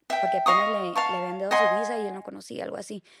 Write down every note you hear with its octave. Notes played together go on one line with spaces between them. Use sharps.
E5 G5
D#5 F5 C#6 D#6
F5 A5 C#6
D#5 F#5 G#5 C6